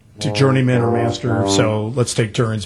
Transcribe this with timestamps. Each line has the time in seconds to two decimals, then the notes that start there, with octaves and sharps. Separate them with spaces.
0.18 G#2
0.72 G2 A#2
1.26 G2